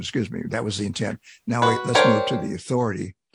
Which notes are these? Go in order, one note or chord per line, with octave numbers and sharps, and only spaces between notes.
F#4 B4
D4 G4 A#4 C5 C#5